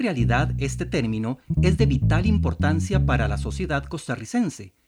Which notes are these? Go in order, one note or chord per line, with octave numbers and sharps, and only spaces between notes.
B1 B2
E3
D#2 D#3
C#2 C#3
A1 A2
E2
F#2
C#2 C#3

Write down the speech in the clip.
realidad este término es de vital importancia para la sociedad costarricense,